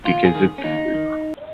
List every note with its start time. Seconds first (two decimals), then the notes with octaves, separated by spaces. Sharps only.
0.05 D#2 F4
0.25 G#4
0.35 D#3
0.58 C#4
0.64 D#2 D#4
0.94 D#3